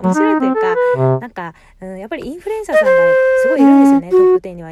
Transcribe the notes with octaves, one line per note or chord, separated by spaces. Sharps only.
F#3
D#4
C4
A4
B4
C3
D#5
C5
C#4
F#4